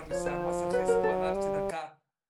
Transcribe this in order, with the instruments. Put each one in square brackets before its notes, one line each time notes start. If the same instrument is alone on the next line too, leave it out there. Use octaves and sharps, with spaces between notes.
[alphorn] F3 [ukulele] C#5
[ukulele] C5
[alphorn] F#3 [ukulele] B4
[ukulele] A#4
A4
[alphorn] G3